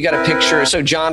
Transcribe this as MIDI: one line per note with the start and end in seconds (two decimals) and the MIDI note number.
0.11 0.67 60
0.11 0.67 64
0.11 0.67 70
0.11 0.67 71